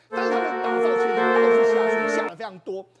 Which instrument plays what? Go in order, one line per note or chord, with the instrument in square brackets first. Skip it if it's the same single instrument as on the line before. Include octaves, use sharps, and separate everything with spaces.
[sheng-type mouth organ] A#3 A4 C5
F#4 A#4
F#4
A#3 A#4
A4 A#4
F#4 A#4
A#3 A4 C5
A#3 A#4
A3
A3
A4
D4
A4